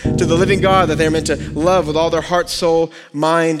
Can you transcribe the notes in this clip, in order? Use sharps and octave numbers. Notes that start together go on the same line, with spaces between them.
D2 G#2 B2 D#3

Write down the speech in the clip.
to the living God that they're meant to love with all their heart, soul, mind,